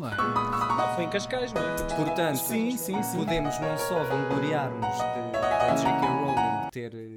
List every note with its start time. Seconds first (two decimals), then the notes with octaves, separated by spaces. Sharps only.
0.12 F#6
0.18 A#2 G#3 B3 C#6 E6
0.36 B5 D#6
0.53 C#6 E6
0.61 B5 D#6
0.70 A#5 C#6
0.78 D#5 F#5
1.55 E3 G#3 B3 B4 D#5
1.90 E5 G#5
2.07 E5 G#5
2.93 A#2 A#3 C#4 F#5 A#5
3.28 E5 G#5
3.44 D#5 F#5
3.62 A#4 C#5
3.79 A#4 C#5
3.96 B4
4.04 A#4
4.10 G#4 B4
4.30 B2 F#3 A#3 C#4 G#4 B4
4.82 F#5 A#5
4.99 D#5 F#5
5.34 C#5 E5
5.42 D#5 F#5
5.51 E5 G#5
5.60 D#5 F#5
5.68 C#3 E3 A#3 C#4 E5 G#5
5.85 F#5 A#5
6.02 G#5 B5
6.28 G#5
6.37 F#5 A#5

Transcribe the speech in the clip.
não é? Não, foi em Cascais, não é? Portanto, Cascais, sim, sim, sim. Podemos não só vangloriar-nos de- da J.K. Rowling ter,